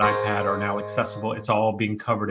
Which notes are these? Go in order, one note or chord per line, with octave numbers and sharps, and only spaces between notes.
G#2 G#3 A#4 C5 C#6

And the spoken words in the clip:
iPad are now accessible. It's all being covered.